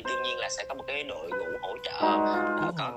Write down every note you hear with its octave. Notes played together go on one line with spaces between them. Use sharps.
C5
B4
G3 G#3 D#4 F#4
F4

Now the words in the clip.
Đương nhiên là sẽ có một cái đội ngũ hỗ trợ Ờ, có hộ.